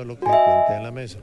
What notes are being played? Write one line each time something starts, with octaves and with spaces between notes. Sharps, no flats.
F#4 D#5 E5 G#5